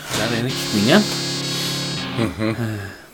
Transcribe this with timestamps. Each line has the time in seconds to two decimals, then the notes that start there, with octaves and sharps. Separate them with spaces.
0.15 C#3 E3 A#4
0.50 C#3 F3 G#4
1.43 C#5
1.97 F#2 C3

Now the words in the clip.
Där är riktningen. Eh,